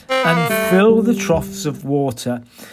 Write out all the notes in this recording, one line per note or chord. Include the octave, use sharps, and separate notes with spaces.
C4
B3
A#3
G3 A3
G3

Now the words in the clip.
and fill the troughs of water,